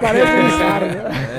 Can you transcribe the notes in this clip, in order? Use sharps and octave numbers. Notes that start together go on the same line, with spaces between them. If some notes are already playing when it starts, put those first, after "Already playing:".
D#4